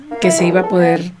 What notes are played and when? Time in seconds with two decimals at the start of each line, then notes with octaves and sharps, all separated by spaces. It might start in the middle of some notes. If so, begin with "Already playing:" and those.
0.11 A#3
0.23 E4
0.38 D#2
0.50 E2
0.63 A4
0.79 B3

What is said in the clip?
que se iba a poder